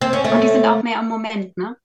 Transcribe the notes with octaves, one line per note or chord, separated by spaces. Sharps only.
C4
C#4
A3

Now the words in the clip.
Und die sind auch mehr im Moment, ne?